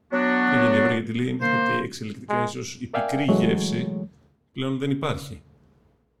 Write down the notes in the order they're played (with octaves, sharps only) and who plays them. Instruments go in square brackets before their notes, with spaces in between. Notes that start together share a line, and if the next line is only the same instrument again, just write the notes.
[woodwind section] F#3 B3 D4 F#4
A#3 C5
[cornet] G#3
[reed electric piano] A#4 D5 E5 F5 G5 G#5
E3 F#3 G#3 A3 C#5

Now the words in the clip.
Ναι, για ενδιαφέρον γιατί λέει ότι εξελικτικά ίσως η πικρή γεύση πλέον δεν υπάρχει.